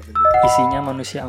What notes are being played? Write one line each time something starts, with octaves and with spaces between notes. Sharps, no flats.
E6
D#5
F#5
B5